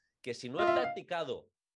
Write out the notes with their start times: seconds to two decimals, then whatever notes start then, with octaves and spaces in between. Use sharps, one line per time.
0.58 F4 D#5
0.67 E5
0.75 D#5
0.84 F5